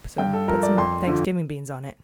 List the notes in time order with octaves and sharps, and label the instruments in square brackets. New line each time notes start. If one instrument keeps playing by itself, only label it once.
[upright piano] G2 G5
A4
F3 A#4
D5
F2 C6
D3 F3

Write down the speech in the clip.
So put some Thanksgiving beans on it.